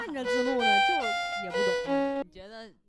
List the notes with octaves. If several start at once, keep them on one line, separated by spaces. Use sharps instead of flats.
B4
G5
F5
B4
C#4